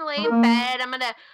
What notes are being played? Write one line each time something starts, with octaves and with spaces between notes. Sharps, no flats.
G#3
A#4
A#3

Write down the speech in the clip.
to lay in bed. I'm going to